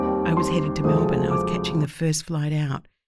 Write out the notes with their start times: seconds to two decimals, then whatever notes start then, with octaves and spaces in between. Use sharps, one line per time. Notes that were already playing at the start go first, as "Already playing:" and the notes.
Already playing: D#2 D#3 G3 C4 D6
0.37 C6
0.84 D2 C3 F3 G#3 C4 D#6
1.31 D6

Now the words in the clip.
I was headed to Melbourne. I was catching the first flight out,